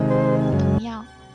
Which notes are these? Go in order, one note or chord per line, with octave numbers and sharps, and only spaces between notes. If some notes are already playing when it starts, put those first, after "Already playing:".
Already playing: C3 D#3 G#3
C5
F#2 C#3 G#3